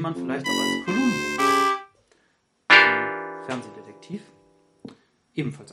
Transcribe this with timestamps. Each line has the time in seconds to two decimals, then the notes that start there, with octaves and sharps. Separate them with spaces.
0.15 F2
0.45 F#1 B5
0.87 D2 C5
1.38 C#3 E4 G4
2.70 E3 D4 F4 G4 A4 A#4